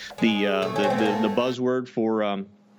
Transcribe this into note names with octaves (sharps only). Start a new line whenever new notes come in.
G#3
A3
C#4
C4
B3
A#3
A3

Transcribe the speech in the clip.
the, uh, the, the the buzzword for um,